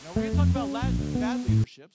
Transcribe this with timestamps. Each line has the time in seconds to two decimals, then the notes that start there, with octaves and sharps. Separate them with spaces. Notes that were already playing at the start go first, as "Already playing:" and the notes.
0.16 A3
0.33 F2
0.56 C#4
0.82 A#1
0.99 D2
1.15 B3
1.48 A2